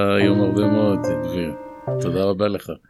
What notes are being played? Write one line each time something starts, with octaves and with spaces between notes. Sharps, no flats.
A#2 D#4
D4
C5
C3 D5